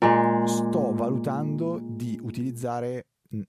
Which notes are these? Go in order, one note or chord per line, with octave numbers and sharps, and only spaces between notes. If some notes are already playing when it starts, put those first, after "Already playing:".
A#2 G#3